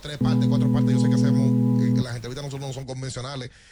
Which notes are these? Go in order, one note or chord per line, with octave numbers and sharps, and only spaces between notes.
B2 G#3 B3